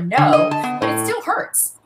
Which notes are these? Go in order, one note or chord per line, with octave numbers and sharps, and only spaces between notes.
D3
D#5
A5
B3
A2